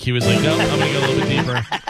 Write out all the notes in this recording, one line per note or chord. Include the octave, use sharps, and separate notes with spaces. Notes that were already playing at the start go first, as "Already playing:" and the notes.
A2 E3 G3 E5
C5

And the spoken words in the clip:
He was like, "No, I'm going to go a little bit deeper."